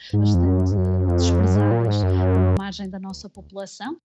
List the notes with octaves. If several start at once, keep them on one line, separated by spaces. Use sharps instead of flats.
G#2
F2
F#2
G#2
F#2
F2
F#2
G#2
A#2
G#2
F#2